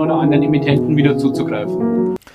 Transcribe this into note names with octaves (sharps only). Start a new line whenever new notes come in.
E3
D#3
C#3
C#3
B2
C#3
E3
F#3
A#3
F#3